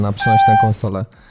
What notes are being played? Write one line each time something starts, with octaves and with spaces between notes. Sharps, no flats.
G5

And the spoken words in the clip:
na przenośne konsole.